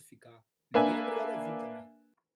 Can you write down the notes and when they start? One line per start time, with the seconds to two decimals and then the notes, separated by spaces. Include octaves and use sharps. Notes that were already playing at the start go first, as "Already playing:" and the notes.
0.74 A#3 D4 B4 E5 G#5